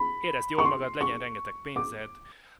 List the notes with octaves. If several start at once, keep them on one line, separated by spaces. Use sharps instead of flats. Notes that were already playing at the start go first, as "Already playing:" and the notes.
Already playing: B5
C#6
C6
C#6
D6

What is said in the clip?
érezd jól magad, legyen rengeteg pénzed,